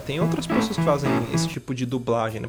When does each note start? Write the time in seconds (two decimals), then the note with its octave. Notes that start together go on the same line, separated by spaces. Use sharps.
0.21 E3
0.50 A3 C#4 E4
0.78 E3
1.06 A3 C#4 E4
1.34 E3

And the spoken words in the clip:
Tem outras pessoas que fazem esse tipo de dublagem, né?